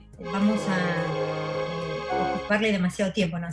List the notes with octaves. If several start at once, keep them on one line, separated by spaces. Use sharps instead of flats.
G#4 C5 C#6
C#2 G#2 D#3
C#2 F#5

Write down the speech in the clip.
eh, vamos a eh, ocuparle demasiado tiempo, ¿no?